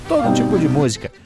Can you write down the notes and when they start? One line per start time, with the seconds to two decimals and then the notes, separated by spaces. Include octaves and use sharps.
0.19 F5
0.23 B2 G3 C4 D#4 G5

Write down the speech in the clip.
todo tipo de música,